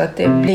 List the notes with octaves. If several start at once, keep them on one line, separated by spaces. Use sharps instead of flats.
C3